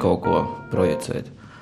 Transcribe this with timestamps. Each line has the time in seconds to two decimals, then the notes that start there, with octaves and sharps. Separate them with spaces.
0.24 A#4
0.76 C5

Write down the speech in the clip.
kaut ko projicēt.